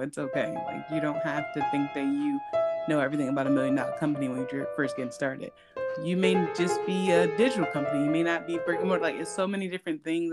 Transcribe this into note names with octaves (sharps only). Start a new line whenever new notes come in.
C5
E5
G#5
F5
E5
E5
F5
G#5
E5
D5
D5
D5
D5
F5
D5
B4
D5
D5
C5
A4
G#4
G#4
F4
G#4
G#4
A4
C5
F5
D5
E5
D5
C5
B4
G#4
A4
A4
G#4